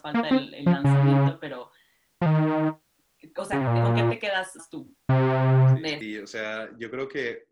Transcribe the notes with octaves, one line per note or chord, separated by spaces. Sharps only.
A#3
C4
F3
C#3
F3
D#3
C#3
C3
A#2
C3